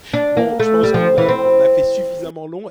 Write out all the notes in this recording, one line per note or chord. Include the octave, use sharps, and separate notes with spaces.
D4
A#3
A3
G3
F3
E3
C4